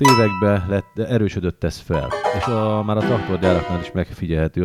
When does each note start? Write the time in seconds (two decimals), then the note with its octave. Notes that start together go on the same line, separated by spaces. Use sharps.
0.05 B5 E6
1.94 B5
2.10 G#4 D5 C#6 G6
2.23 B4 D5 D#5 F5 G5 G#5
2.42 G5 A#5 B5 C#6 D#6 E6
3.01 C2 E3 G3 F#6
3.43 D#4 F4 F#4 B4 D#5 F5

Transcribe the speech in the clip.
években lett, erősödött ez fel. És a, már a traktorgyáraknál is megfigyelhető